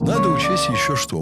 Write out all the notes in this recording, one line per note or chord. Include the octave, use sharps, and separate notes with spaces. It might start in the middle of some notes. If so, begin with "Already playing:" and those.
Already playing: C#2 C#3 E3 A#3
C#5
D5
C#5